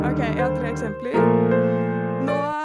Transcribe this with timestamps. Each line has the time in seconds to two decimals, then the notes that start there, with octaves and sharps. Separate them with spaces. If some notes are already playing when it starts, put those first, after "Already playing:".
Already playing: D#2 D3 G3 D#4
0.39 C5
1.14 A#2 F3 A3 A#4
1.51 C5
2.28 D5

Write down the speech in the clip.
ok, jeg har tre eksempler. Nå,